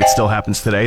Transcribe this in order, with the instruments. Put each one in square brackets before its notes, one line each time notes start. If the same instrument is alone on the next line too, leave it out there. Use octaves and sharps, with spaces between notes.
[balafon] C5 D#5 E5 G5 G#5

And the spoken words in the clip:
it still happens today.